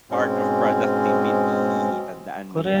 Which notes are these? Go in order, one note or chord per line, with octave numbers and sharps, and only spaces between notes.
G#2 B2 G#3 C4 C#4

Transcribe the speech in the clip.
part of productivity. Tandaan mo Correct.